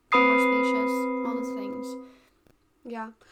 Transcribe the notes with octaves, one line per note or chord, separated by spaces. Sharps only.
C4 B4 B5 D#6 C7